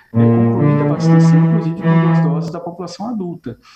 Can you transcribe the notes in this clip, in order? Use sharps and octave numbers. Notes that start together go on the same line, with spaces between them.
A#2
D3
E3
E3